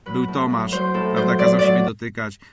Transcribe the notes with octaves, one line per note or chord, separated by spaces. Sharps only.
F#3 B4
A2
F#3
F#3 C5
A2 A4
F#3 C5
F#3 D5
F#3 D5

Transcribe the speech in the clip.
był Tomasz, prawda, kazał siebie dotykać.